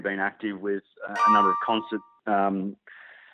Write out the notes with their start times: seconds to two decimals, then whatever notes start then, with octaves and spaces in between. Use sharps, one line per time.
1.16 A#5 B5 D6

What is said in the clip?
been active with a number of concert um,